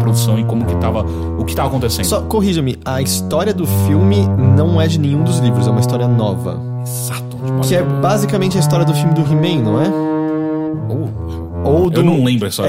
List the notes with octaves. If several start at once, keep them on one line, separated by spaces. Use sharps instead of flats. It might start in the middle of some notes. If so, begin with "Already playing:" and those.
Already playing: A#2
F2
E2
E2
F#2
G2
G2
B2
B2
C3
C#3
D3
D#3
D#3
A2
E2
F2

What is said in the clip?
produção e como que tava. o que tava acontecendo. Só corrija-me, a história do filme não é de nenhum dos livros, é uma história nova. Exato, onde mora Que é problema. basicamente a história do filme do He-Man, não é? Ou- Ou do, Eu não lembro a história.